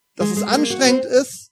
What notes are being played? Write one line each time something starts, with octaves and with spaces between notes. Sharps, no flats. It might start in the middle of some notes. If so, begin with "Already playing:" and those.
G#3
G#3
A#3
F#4
C4